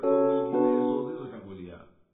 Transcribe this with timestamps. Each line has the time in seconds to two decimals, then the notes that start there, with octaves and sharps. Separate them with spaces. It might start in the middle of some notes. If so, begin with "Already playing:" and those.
0.03 C#4 F#4 A4 C#5
0.53 B3 D4 F#4 B4